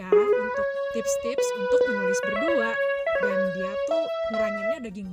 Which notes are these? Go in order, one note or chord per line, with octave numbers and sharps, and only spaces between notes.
G#4
B4
C#5
B4
B4
C#5
E5
C#5
E5
C#5
B4
C#5
E5
E5